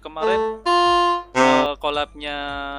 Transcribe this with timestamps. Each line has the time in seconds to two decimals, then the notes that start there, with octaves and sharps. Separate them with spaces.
0.21 A3
0.66 F4
1.35 C3